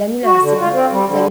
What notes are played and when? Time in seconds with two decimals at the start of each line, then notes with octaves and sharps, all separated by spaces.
0.24 F#4
0.41 D3
0.59 F4
0.72 C4
0.91 G3
1.07 D3